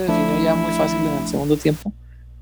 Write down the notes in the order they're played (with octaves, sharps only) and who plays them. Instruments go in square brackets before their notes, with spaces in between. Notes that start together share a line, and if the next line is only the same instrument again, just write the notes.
[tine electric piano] F3 A3 D4 [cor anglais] E4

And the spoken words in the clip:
definió ya muy fácil en el segundo tiempo,